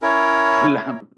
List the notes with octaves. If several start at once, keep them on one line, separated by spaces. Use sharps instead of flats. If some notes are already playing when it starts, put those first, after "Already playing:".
C#4 E4 A#4 C#5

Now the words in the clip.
por la